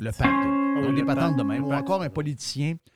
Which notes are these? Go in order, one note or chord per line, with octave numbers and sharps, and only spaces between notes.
C#4 C5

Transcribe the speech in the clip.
Le pacte. Ah Donc, oui, des patentes pacte. de même. Ou pacte, encore un politicien